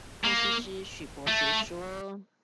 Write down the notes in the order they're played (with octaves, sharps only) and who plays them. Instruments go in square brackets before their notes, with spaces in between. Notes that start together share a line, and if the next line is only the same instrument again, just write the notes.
[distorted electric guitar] A#3
A3